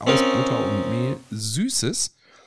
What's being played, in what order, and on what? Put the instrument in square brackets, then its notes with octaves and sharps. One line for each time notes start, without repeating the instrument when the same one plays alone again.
[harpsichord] C4 C#4 D#4 F4 A#4